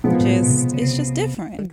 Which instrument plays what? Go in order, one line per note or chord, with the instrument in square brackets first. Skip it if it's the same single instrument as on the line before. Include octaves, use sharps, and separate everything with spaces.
[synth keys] B2 [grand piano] F3 G#3 B3
[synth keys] A#2
A2
A#2
B2
C3
B2
C#3
C3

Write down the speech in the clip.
just, it's just different.